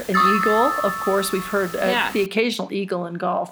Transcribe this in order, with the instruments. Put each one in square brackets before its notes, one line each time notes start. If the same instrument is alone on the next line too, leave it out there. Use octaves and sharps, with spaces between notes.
[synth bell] C#6 D#6 E6 A6